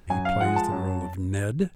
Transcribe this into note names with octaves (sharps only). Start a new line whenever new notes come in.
F#2 G#5
F5
F3 G#3 F#5
A5
F#2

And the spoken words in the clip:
He plays the role of Ned.